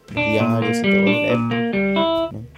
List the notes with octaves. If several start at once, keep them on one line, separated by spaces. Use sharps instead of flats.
D4
A#2
A#3
G3
D4
A#2
A#3
G3
E4